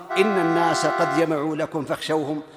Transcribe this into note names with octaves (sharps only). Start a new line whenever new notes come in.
F4 G4 E5 F#5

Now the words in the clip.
إن الناس قد جمعوا لكم فاخشوهم